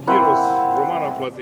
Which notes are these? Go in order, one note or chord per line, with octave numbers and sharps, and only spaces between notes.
A#3 C4 E4 F#5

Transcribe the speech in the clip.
Gyros, Romana Platte